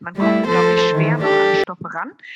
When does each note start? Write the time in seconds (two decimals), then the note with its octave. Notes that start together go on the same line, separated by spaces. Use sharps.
0.16 G3 A3 E4
0.47 F3 A4 C5
0.90 D#3 E3
1.23 D4 G4 A4